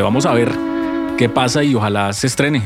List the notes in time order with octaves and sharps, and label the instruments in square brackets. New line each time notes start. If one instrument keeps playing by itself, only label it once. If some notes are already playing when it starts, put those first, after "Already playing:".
[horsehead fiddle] C#4 E4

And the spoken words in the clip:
Vamos a ver qué pasa y ojalá se estrene.